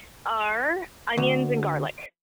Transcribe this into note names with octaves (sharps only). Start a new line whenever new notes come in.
D2